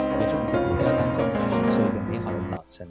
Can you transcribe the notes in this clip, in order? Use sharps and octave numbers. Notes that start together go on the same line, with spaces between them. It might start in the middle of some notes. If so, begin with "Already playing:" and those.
Already playing: C#2 C4 D#4
C#2 C#4
C4 D#4
C#2
D#4
F1 C#4 F4
F1 C#4
C4 D#4
F2
A#2 A#3 C#4
G#3 C4
A#1
F#3 A#3
A#2 G#3 A#3 C4
G#1
F3
F#2